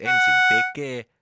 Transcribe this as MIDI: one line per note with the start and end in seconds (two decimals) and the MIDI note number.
0.07 0.67 78